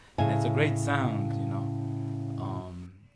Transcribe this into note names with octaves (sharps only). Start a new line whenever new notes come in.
A2 C#3 G#5